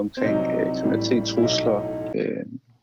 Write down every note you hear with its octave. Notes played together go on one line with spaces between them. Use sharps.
C4
C2 C3 F#3 D#4
A1 A2 E3 G3
E4
B1 A2 F#3 D#4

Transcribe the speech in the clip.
omkring øh, kriminalitet, trusler, øh,